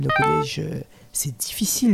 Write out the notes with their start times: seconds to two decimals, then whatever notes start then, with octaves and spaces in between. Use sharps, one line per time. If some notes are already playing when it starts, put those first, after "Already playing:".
0.09 D#5
0.16 G5
0.22 A4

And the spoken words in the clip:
Le collège, c'est difficile.